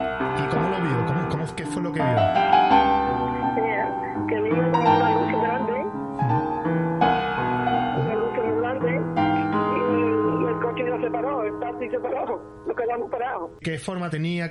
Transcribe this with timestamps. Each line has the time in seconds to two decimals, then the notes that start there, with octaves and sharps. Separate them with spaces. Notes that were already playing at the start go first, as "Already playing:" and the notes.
Already playing: C2 E5 F#5
0.20 C3
0.56 C2
0.91 E3
1.27 F2
1.64 D3
1.99 F2 D#5 F5
2.17 E5 F#5
2.35 G3 F5 G5
2.52 F#5 G#5
2.70 C#2 G5 A5
3.07 B2
3.42 C#2 G5 A5
3.78 G3 G5 A5
4.15 G#2
4.51 E3
4.74 A#5
4.86 G#2 G5 A5
5.22 A3
5.58 G#3
5.93 C#3
6.19 G#5
6.29 D#2 G5 A5
6.65 E3
7.01 C2 F#5 G#5
7.38 B2
7.66 F#5
7.73 C2 F5 G5
8.08 G#3
8.45 G#2
8.81 E3
9.16 G#2 F5 G5
9.52 G#3
9.88 G#2
10.24 E3